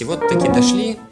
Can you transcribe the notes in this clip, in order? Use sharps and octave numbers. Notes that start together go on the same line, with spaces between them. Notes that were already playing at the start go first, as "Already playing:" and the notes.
D4
A#4
F3
C#4
B3